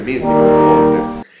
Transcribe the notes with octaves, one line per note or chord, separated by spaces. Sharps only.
D#3 G3 A#3